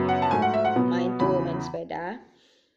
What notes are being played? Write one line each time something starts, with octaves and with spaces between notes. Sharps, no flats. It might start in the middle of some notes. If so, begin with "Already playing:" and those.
Already playing: F#2 C#3 F#3 B3
F#5
A5
G#2 F#3 A3 G#5
F#5
E5
F#5
B2 F#3 B3
E2 C#3 E3 B5